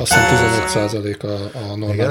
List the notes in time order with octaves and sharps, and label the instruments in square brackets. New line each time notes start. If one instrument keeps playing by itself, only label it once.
[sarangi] F#3 [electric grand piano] F5 A5 F#6 [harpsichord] F#5